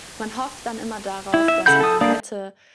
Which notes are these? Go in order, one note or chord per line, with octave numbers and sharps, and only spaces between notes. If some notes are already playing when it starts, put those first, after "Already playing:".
E4
E5
C#3 A4 F#5 B5 G6
A4 D#6
A#3 D4 D5 F5 D#6